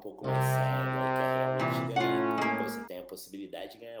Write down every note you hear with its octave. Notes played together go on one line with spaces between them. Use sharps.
C2 C3
A#2 E3
A2 C#4 F4 F#5
G#3 A#3